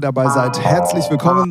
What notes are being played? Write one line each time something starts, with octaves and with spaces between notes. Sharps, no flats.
C#3
B4
F2
D5
C3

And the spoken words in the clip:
dabei seid, herzlich willkommen